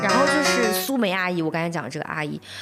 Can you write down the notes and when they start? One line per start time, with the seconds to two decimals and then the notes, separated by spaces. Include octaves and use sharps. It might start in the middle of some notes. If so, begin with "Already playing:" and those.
Already playing: C3
0.09 F#3 D#4
0.27 C#4
0.45 F#3 F4
0.63 F#4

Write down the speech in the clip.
然后就是苏梅阿姨，我刚才讲的这个阿姨，